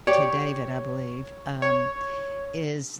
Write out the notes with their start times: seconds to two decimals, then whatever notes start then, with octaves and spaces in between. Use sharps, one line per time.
0.07 G4 C#5 D5
1.62 C#5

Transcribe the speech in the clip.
to David, I believe. Um, is